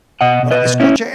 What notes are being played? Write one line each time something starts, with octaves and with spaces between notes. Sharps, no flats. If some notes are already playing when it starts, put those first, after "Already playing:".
B2 D#5 F#5
B2
B4 D#5
B2
C#4 E4